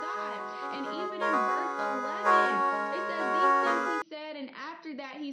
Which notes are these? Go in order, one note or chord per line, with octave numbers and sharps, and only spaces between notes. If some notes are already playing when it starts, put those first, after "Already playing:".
Already playing: G#4 B4
G#3
F#4
C#4
G#3 G#4
G#4
G#3
A#4 C#5
F#4 G#4 B4
C#4
G#3
G#3
F#4 A#4 C#5
C#4
G#3
G#3
F#4
C#4
A#3 G#4 B4